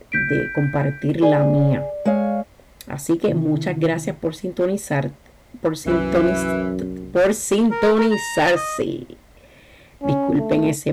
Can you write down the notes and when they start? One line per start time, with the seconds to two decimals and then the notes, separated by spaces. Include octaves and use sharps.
0.12 G6 B6 D7
1.22 G#4 D5
2.05 G#3 C#5 F5
3.27 C3 D#3 E4
5.86 C2 F#2 E3
7.70 A#4
7.98 A#4
8.11 A#5
8.55 D#5
10.03 C#4
10.39 A3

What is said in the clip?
de compartir la mía. Así que muchas gracias por sintonizar, por por sintonizarse. Disculpen ese